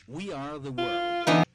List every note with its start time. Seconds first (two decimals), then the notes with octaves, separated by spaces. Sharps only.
0.78 F4
1.27 D3 E3 B3 D#4